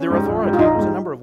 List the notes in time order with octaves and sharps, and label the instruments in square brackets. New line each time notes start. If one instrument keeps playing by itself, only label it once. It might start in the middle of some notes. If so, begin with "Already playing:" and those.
Already playing: [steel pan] C#4
[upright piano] G#2 G3
A#1
G#2 G3
[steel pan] F4
[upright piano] A#1 [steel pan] D#4
[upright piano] G#2 G3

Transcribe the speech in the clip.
their authority. There's a number of